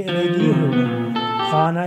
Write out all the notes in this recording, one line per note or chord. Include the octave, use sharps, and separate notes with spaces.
F3
D#3
C3
B3
A#2
A4
G4